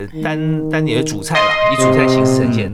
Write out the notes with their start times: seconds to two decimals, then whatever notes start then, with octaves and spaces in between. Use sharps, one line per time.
0.15 D#3
1.35 D#5 C6
1.79 C3